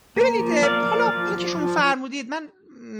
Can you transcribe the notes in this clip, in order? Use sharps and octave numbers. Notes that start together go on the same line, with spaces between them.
A#3
F3
A#3 D5 F5
F3
F3
F3
F3